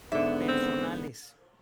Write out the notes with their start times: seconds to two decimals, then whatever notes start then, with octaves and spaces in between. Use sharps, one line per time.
0.12 G#2 D3 B3 E5
0.48 C4